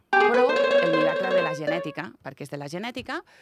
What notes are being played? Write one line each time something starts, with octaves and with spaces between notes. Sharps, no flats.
G4
G#4
B4
C5
C#5
C5
C#5
C5
C#5
C5
C#5
C5
C#5
C5
C#5
C5
D5
C#5